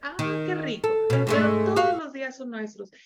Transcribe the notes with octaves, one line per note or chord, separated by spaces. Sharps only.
D#3
A4
B2 C#4
G#2 G#3 A3
F#4 F5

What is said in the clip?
Ah, qué rico. Pero todos los días son nuestros.